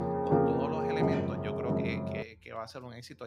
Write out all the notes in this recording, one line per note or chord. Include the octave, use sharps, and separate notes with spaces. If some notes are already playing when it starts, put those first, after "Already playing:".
Already playing: F2 C#3 F3 A#3
F2 C#3 F3 A#3
G#1 F#2 C#3 F3
G#1 F#2 C#3 F3